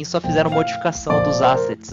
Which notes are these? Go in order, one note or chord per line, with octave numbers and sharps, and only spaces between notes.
A#2 F3 G5
F5
A#2 F3 D5
C5
A#4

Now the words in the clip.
e só fizeram modificação dos assets,